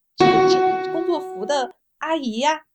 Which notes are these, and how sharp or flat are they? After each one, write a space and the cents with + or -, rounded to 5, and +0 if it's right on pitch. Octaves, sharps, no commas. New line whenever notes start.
F#4 +15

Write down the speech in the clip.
这个制工作服的阿姨呀。